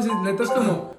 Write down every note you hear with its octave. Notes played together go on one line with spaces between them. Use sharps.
D5 A5 C6
G4
C5 G5 C6
G4